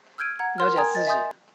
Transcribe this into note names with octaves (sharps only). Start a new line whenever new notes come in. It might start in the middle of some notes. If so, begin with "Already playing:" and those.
E6 F6 G6 G#6 D7 D#7
F#5 A#5 G#6
A#4 C6 F6
A#4 G5 G#5 A#5 D#6 G#6
D#5 A6
E5 G#5 C6 D#6 G6 A6